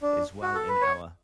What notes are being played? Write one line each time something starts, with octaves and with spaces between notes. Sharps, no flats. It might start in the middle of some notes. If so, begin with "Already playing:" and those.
D4
F#4
A4
B4
C#5